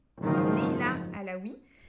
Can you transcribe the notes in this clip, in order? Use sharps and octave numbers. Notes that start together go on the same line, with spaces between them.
F#1 E2 G#2 D#3 F3